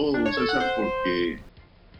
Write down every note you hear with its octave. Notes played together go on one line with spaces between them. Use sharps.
D4
C#5
A4
F#5
C5